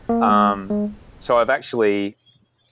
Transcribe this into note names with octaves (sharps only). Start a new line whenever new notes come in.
A#3
G#3
G#3